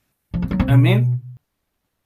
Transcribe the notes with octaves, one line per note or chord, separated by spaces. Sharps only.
F3
C4
F#3
C4
B2